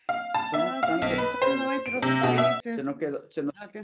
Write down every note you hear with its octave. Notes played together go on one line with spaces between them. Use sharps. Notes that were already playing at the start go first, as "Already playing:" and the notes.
F5
A5
E5
F5
B1
B4
C5
D7
C3
B2
E5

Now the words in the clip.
Son, Así son nuestros países, se nos quedó, se nos,